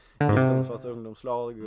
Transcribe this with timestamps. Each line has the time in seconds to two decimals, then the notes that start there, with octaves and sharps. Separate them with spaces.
0.20 D3
0.28 G#2
0.36 C3